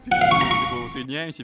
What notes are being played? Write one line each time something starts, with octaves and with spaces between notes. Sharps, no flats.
F#5
F5
C#6
A#5
C#6